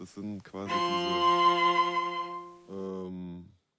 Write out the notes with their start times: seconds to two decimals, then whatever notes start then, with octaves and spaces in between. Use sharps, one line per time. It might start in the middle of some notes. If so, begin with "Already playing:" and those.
0.67 F3 C6